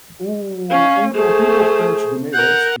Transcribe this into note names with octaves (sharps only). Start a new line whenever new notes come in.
C#4 F5
A3 G#4 C5
A#4 F#5 G6